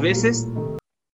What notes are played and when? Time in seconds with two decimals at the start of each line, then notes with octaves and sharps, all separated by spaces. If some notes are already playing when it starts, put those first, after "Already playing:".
Already playing: A#2
0.09 A2 G3 A#3 F4 A4
0.55 C3 D#3 A3 D#4 A4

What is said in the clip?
veces